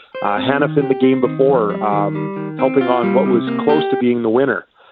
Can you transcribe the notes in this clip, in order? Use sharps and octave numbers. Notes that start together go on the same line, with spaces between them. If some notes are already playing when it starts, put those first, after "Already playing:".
C5
C4
D#3
G4
C4
D#3
F2
G3
D#3
G3
D#3
C4
F4
G3
C3
A#3
G4